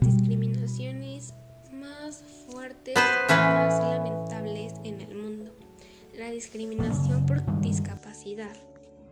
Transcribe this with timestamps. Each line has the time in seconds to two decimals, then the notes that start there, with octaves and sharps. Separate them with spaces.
0.02 B2 G3
2.96 B3 B4 C5
3.28 A2 E3 C#4 B4
6.78 E1 A#1 A#3
6.93 F#2 C#3
7.47 G2 D#3 G3 G#3